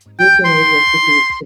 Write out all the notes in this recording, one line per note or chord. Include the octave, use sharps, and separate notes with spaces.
G5
C6